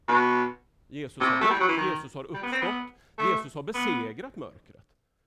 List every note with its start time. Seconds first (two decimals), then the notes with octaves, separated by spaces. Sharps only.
0.08 B2
1.20 C3
1.41 A3
1.50 G3
1.60 F#3
1.68 E3
1.77 D#3
2.34 G3
2.43 B3
2.52 C4
2.61 B3
3.19 A3
3.74 B3